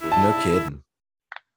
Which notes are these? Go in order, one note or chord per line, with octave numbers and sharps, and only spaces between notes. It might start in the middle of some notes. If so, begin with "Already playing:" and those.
Already playing: E4
A5